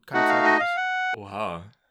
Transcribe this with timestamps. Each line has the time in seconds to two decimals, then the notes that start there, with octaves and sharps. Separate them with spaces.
0.13 A3 D#4 F#4 F#5
0.29 F5
0.44 D#5
0.60 F5
0.77 F#5